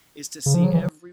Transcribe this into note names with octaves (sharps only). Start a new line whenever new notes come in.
C#3
F3
F#3
E3